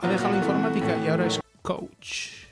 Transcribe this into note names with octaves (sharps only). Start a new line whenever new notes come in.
A#2 F#3 B3 F4
F#4
C3 E3 A3
A2 E3 A3
D#3 F#3 A3